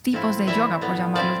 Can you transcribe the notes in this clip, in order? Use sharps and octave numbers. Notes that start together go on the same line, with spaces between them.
A2 F3 C4 E4
E3 G3 C4 E4 E5
A2 G3 B3
F3 C4 E4 D5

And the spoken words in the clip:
tipos de yoga, por llamarlos